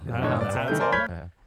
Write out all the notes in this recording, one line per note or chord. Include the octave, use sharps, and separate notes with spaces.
E2 D3 A3 D#4 C#5
D5
E5
D#3 E3 G3 A3 G6
A#4 C5 D5 G#5
C#5 B5 F6 G6 G#6 B6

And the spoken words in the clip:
Ja, hands on. Hands on, ja.